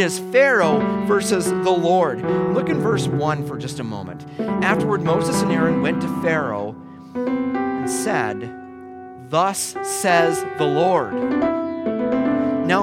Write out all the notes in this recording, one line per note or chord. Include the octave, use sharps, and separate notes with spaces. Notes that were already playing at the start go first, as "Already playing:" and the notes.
Already playing: F#3
G3
A3
G3
F#3
E3
F#3
F#3
D3
C3
D3
A3
G3
F#3
E3
D3
E3
G3
C4
B3
B3
C4
G4
F#4
F#4
G4
G4
F#4
F#4
B3
C4
D4
E4
A3
B3
C4
D4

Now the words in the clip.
is Pharaoh versus the Lord. Look in verse 1 for just a moment. Afterward, Moses and Aaron went to Pharaoh and said, Thus says the Lord. Now,